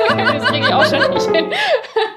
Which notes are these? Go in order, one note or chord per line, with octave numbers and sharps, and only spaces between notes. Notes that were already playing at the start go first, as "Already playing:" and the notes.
Already playing: E5
A2
A2
A2
F#3
D#5
F#3 C#5
C5
F#3
A4
F#3 G#4